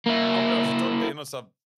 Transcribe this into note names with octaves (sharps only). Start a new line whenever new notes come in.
A#3 E4